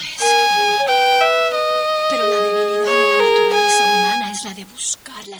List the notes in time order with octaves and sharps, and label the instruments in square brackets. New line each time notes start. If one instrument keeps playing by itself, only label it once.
[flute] A#4 [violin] G#5
[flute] G#4
C#5
[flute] B4 [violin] G5
[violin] E5
D#5
[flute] G#4
[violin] C#5
A#4
G#5